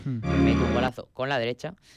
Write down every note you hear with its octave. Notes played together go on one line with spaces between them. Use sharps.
D#2 C#3 F3 G#3 C#4 D6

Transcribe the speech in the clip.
Hmm. Mete un golazo con la derecha.